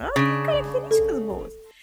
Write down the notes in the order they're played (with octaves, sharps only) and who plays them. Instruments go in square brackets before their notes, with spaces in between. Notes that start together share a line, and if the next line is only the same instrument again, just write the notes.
[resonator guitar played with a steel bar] C#3 D4
[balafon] A4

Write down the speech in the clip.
Ela tem características boas.